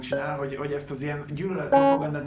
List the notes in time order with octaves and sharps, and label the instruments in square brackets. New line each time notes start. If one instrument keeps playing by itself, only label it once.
[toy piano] C#5
[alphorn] C#4 [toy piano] C#5 G#5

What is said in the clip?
csinál, hogy, hogy ezt az ilyen gyűlölet propagandát